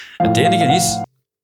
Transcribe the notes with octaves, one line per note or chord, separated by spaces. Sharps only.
A2 F3 F5
F5
F5
F#5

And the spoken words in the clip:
Het enige is,